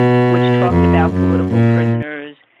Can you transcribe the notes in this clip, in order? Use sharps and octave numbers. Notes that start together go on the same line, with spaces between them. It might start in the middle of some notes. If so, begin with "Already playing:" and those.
Already playing: B2
F2
F#2
A#2